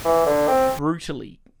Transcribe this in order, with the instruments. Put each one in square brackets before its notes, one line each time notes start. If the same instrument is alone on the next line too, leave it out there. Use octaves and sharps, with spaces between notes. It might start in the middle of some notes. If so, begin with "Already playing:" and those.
[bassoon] E3
D3
C4